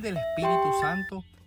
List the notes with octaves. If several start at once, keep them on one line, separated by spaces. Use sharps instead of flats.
E5
G4 G5 C6
A6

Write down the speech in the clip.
del Espíritu Santo